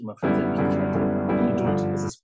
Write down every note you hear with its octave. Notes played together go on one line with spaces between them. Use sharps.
F#2 D3 G3 B3 E4
F#2 D3 G3 B3 E4
F#2 D3 G3 B3 E4
F#2 D3 G3 B3 E4
G2 D3 F3